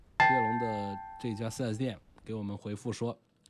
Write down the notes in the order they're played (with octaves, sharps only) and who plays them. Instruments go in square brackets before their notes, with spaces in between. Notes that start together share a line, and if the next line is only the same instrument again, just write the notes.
[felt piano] G5 C7 [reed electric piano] A5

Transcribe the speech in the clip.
雪铁龙的这家 4S 店给我们回复说，